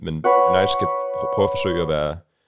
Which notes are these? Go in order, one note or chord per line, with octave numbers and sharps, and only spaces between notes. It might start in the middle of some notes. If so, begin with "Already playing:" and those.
B4 C#5 F#5